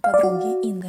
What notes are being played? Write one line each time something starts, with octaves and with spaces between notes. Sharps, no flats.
F5
D5
F#4